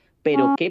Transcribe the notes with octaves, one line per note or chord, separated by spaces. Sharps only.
C#4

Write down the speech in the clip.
pero ¿qué?